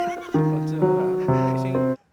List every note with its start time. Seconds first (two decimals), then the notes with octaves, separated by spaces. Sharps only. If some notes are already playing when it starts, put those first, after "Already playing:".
Already playing: F4
0.34 D#3
0.82 F#3
1.28 C3
1.75 C4